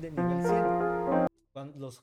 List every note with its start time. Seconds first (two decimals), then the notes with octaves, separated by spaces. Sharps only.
0.17 F3
0.44 A#4
0.49 F4 G#4
0.65 F3
0.80 F4 G#4
1.07 C#4
1.11 F3 C4 D#4